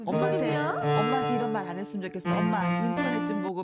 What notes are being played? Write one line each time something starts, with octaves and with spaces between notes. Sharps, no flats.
D#3
D3
D3
F3
F3
D4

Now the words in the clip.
엄마한테? 엄마한테 이런 말안 했으면 좋겠어. 엄마 인터넷 좀 보고